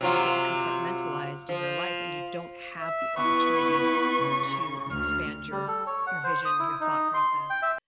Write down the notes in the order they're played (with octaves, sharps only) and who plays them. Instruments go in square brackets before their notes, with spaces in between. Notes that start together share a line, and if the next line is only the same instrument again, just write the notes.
[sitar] C3 F#3 F4
F3
[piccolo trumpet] E5
[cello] B3 E4 [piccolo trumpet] B4 [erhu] C#6
[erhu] C#6
[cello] C#3
[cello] D2 [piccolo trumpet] F6
[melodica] G3
A4
C#5
F#5
C5
D#6
E4
D#4
C6
G5
E5